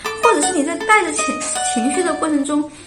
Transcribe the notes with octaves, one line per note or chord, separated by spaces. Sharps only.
A4 D6
D#5
A4 F#5
A4
D#5
D5 F#5
D5